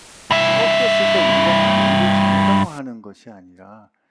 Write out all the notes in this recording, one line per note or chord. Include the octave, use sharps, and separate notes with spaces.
G2 E5